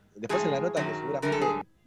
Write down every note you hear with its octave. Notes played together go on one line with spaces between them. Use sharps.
A2 F3 G#3 G#4
F#2 D#3 F#3
F#2 D3 G3 A#4
A4
G#4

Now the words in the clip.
después en la nota que seguramente